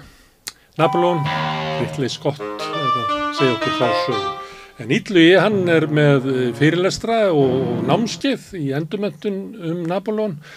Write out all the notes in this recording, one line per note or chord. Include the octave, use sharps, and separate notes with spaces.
G5 B5
D#2
G#2
D#3
D5
D4
E4
D#4
F3
G4
A#2 C#3
G2 C3 E3 F3